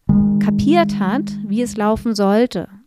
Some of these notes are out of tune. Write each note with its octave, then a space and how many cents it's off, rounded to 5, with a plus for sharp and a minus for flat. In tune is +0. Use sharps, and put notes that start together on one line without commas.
D#3 -10 G#3 -35